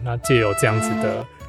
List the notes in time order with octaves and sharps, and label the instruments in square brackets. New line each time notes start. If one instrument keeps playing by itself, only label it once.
[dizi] E5
[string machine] A3 F4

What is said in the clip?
那借由这样子的，